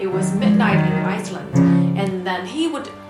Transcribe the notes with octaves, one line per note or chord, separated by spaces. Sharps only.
D#3 F#3
F3 G#3
D#3 F#3
C#3 F3